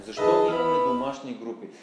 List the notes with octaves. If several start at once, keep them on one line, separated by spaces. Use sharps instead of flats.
D#3 G#4 B4 D#5 E5 A5
B3 E4 B5 F6